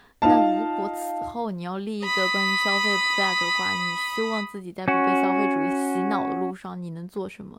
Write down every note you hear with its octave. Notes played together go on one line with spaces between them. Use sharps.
D#4 F4 F5 A5
B5 D#6
C#4 F#4